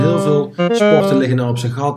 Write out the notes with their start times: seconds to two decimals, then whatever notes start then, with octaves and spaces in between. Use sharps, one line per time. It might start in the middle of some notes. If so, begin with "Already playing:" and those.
Already playing: G3
0.58 F3
0.70 A#3
0.80 G#3
1.01 G3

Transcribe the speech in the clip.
Heel veel sporten liggen nou op zijn gat.